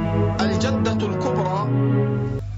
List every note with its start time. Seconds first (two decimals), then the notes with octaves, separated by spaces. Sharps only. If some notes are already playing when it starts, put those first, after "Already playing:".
Already playing: G#2 E3 G#3
0.36 G#1 F#2 E3 A3
0.98 D#2 D#3 F#3
1.60 B2 G#3 C#4